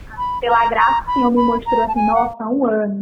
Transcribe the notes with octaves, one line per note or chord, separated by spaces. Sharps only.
B5
A#5
A#5
B5
B5
A#5
A5
G#5
F#5